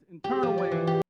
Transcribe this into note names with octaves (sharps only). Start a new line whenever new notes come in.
G4
F3
D5
E3
G4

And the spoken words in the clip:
and turn away